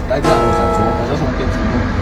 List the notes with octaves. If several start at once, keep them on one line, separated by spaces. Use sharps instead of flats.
B1 A3 F4 A#4 E5 G#5